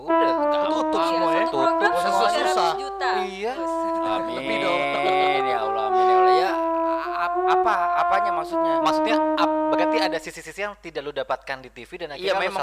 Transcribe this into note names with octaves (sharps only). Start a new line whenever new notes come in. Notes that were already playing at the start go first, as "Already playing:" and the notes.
E4
D4
D#4
E4
E4
F4
F#4
G4
F#4
E4
E4
F4
F#4
G4
G4
F#4
E4
F4
F#4
F4
E4
D#4
D#4
D#4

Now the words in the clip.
Udah gampang. Ketutup Iya, semua ya. Tutup program semuanya. 300 Susah. juta. Iya. Dong. Amin ya Allah, amin ya Allah. Ya apa apanya maksudnya? Maksudnya ap- berarti ada sisi-sisi yang tidak lu dapatkan di TV dan akhirnya lu memang